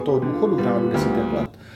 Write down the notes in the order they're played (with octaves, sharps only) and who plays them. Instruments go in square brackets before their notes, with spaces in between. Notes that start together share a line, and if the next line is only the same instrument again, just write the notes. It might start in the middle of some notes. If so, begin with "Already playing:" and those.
Already playing: [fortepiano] B3 [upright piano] G#4
[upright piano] G4
[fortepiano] D3
[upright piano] F4
[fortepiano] G3 [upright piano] B3
[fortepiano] D2 [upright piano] A#3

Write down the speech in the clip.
toho důchodu v řádu desítek let,